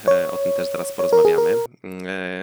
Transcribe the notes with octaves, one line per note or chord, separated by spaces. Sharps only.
C#5
C#5
A#4
G#4
A#4